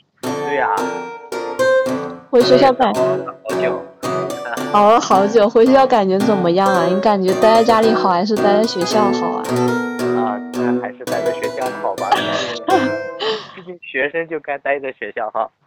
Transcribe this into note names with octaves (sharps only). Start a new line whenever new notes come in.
F2 D3 A4
F2 D3 A#4
F2 D3 A#4
C5
F2 D3
F#2 C#3 E3
F#2 C#3 E3
F#2 C#3 E3
F#2 C#3 E3 D#5
D5
F2 D3 D5
F2 D3
F2 D3
F2 D3
C5
F#2 D#3 C#5
F#2 D#3 D5
D#5
D5
B4
F#2 D#3
F#2 D#3
B4
G#4
E2 B2 A4
E2 B2 A#4
A4
A#4
E2 B2
E2 B2
G#2 E3 B4
B4
B4
G#2 E3
D5
G#2 E3 D5
G#2 E3 C5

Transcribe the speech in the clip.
对呀、回学校感熬了好久。熬 了好久，回学校感觉怎么样啊？你感觉待在家里好还是待在学校好啊？啊，那还是待在学校好吧，毕竟毕竟学生就该待在学校哈。